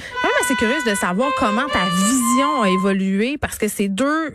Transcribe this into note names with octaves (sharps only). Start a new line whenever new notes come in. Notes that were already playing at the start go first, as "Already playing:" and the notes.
B4
C5
D5
C6